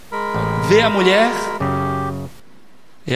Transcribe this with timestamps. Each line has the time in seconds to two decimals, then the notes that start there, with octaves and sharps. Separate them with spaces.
0.12 G#3 A#4 B5
0.34 A1
1.00 F#4
1.60 F#2 C#3 G4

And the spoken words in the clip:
Vê a mulher, é